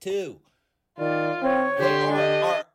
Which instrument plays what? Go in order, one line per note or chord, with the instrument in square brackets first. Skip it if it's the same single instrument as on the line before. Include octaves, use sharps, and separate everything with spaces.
[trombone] D#3 [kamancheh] F4 [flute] D5
[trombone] C4 [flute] C#5
[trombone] D3 [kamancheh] G4 C6
[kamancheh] D4 D#5 [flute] G4